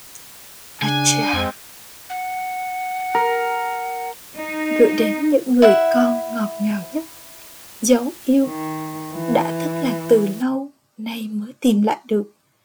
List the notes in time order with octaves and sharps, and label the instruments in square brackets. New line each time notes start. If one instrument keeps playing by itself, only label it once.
[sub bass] C#3 [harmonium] D4 [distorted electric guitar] G#5
[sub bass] F2 [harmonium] G#3 C4
[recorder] F#5
[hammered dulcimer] A#4
[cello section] D#4
[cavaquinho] E4 E5 F#5
[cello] D#3
E3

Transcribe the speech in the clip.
Acha. Gửi đến những người con ngọt ngào nhất, dấu yêu đã thất lạc từ lâu, nay mới tìm lại được.